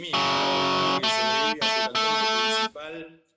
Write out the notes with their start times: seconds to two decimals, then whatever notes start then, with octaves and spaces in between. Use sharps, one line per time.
0.14 C#3 F#3
1.03 A3
1.62 A3
1.95 A3 A4